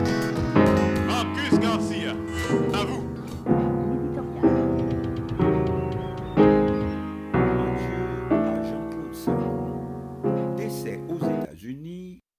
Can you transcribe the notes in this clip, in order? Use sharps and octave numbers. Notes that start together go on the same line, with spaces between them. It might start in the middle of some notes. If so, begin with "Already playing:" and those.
Already playing: C#3 E3 G#3 B3
F#2 D#3 G#3 C4 D#4
G#2 E3 A3
E2 C3 D#3 G3 A#3
D#2 C#3 F3 G#3 B3
E2 C3 E3 G3 C4
C3 D#3 F#3
D#3 G#3 C4 D#4 G#4
C2 B2 F#3
E3 A3 D4
E2 C#3 F#3 A#3
C#3 F3 G#3 C4
D#3 G#3 B3 E4